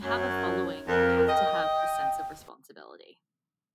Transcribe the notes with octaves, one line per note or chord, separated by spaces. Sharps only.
F#2 C#5
F2 A#4
D#5 G5